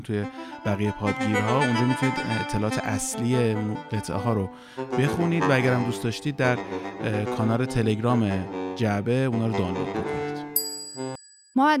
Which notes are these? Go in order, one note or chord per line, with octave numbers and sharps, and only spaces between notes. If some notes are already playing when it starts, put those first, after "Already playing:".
C4
E4
D4
E4
D4
C4
C4
B3
A3
D4
E4
D4
C4
D4
D4
C4
C4
A3
A3
B3
D4
D4
B3
C3
B2
A2
G2
F#2
G2
F#2
G2
F#2
G2
A2
B2
B2
B2
C3
C3
A2
G2
F#2
G2
G2
F#2
G2
A2
D3
C3